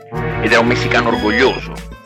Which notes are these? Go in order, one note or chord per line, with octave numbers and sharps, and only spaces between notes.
A#2 D#3 A#3 F#4
B3 G#6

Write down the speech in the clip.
Ed era un messicano orgoglioso,